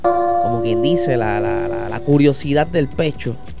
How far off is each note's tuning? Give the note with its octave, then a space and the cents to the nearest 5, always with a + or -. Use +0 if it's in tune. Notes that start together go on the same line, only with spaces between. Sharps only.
F4 +0 D5 -20